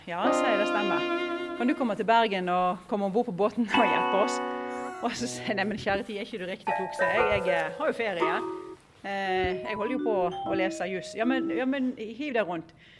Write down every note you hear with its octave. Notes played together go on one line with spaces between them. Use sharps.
C4 D4 F4 D#5
B3 C#4 F#4 A5 B5
B2
D5 E5 F5 G#5 A5
C#5 E5 B5
A4 B4 C5 F#5 A5 C#6
C#5
E4 F#4 G#4 A#5 D6 D#6
F#4
D#5
B5
D4
F#4
G5
E4
D#5
E4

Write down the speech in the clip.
Ja, sier jeg, det stemmer. Kan du komme til Bergen og komme om bord på båten og hjelpe oss? Og så sier jeg nei, men kjære tid, er ikke du riktig klok, sier jeg. Jeg eh, har jo ferie. Eh, jeg holder jo på å lese juss. Ja, ja, men hiv deg rundt.